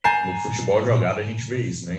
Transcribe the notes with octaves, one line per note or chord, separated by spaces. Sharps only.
G#5 A#5 G6 A6 C7 E7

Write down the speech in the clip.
no futebol jogado a gente vê isso, né?